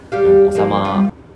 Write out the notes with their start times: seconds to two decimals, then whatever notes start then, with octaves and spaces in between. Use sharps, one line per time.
0.12 G3 G4 F5
0.55 F3 A#3
0.84 C3 G3 F4